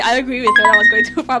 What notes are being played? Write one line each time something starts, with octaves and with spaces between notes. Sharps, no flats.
C6
G#6
B5
A#6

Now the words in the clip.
I agree with her that I was going too far,